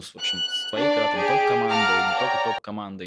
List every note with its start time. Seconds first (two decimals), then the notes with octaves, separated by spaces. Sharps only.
0.19 F#6
0.76 D4 D5
1.16 G4 G#4 D7
1.68 F5 F#5 A5 A#5 D6 F6
2.14 C#5 D5 G5 A#5